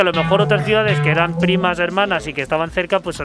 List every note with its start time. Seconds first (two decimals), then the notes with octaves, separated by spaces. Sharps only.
0.14 E3
0.38 D3
0.63 C3
0.88 D3
1.12 E3
1.37 F3
1.61 A3